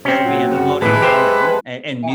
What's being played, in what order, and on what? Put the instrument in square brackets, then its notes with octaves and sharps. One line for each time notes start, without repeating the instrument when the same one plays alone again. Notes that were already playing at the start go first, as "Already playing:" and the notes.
[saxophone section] C3 [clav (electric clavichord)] C4 C#4
[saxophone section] A#2 F#3
F#2 C#3 F#4
[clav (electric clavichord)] A1 E3 [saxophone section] G#3 A4 B4
[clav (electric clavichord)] G4 C5 E5